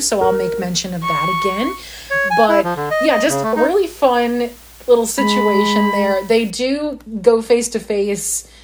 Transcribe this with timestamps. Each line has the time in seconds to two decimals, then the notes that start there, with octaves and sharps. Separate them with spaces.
0.21 A#4
1.03 C#6
2.10 C#5
2.30 G#5
2.49 E4
2.64 F3
2.76 D3
2.91 D#5
3.10 D#5
3.29 C#3
3.43 A3
3.56 D#4
5.18 G#3 B5